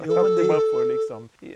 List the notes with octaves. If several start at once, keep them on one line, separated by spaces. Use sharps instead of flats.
A4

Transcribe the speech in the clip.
Jo, att det... man får liksom